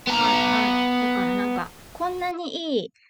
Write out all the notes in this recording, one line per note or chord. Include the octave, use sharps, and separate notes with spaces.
B3 A#5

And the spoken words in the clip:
はいはい。だからなんか、こんなにいい